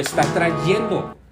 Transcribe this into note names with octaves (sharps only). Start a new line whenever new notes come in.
E2 B2 E3 A3 F4 G#4
A3 D#5